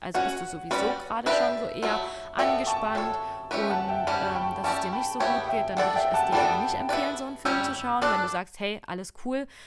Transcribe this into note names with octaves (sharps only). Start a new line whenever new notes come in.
C#4 F#4 C#5 F#5
G3 C#4 F#4 B4 D5
D4 G4 B4 D5 E5
F#3 A3 E4
B3 F#4 A4 D5 E5 G5
A5 C#6
D4 A4 C#5
A3 C#4 G4 B4
F#5 A5
E5 G5
G3 C#4 G4 F#5 A5
C#6
G5 B5
C#4 E4 G4 D5 A5 C#6
G5 B5
B3 E4 G4 C#5 E5 G5
E5 G5
D4 A4 D5 F#5
E5 G5
F#5 A5
E3 B3 D4 A4 D5 G5 B5
B3 E4 B4 D5
G3 C#4 G4 C#5 E6 G6
D4 A4 D5 D6 F#6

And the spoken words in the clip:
Also bist du sowieso gerade schon so eher angespannt und ähm, dass es dir nicht so gut geht, dann würde ich es dir eben nicht empfehlen, so einen Film zu schauen. Wenn du sagst, hey, alles cool,